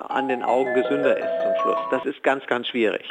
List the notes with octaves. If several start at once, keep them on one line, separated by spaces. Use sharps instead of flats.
G#5
F#5
F#5
D#5
B4
C#5
E5
E5
C#6
B5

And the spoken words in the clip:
an den Augen gesünder ist zum Schluss. Das ist ganz, ganz schwierig.